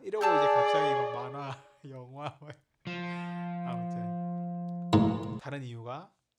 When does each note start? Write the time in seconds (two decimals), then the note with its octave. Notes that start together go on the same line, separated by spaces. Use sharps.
0.21 G#4 D5 A5 E6 G6
2.87 F3
4.93 G#2